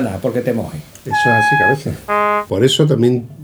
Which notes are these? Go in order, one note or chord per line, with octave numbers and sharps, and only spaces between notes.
G#5
G#3